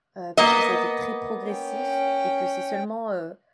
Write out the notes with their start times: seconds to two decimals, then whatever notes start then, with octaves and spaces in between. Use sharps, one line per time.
0.37 A#3 B3 D#5
1.48 C#4 G5